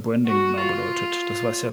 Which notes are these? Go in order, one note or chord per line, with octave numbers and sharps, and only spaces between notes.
F#4
F4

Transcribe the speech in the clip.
Branding genau bedeutet. Das weiß ja